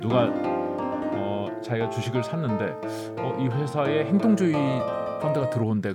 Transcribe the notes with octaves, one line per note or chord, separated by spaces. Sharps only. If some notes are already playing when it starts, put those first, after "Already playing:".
Already playing: F4
G2 C4
D4
D#4
F4
F3 G4
A#3 C4
D4
D#4
A2 F4
A2
A3 G4
D#4
D#4 A4
A2
F3 A#4
C4
A2 D5
A2
F3 D5
D#5
D5
C4
D#5
D5
D#3 D#5
D#5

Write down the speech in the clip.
누가 어 자기가 주식을 샀는데 어이 회사에 행동주의 펀드가 들어온대